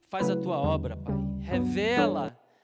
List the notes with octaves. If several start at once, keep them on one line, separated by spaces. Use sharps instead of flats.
C#3 F#3 A3 E4 B4
E2 D3 G3
D2 C#3 G3
G2 F#3 B3
E3 G3 D4 A4 C#5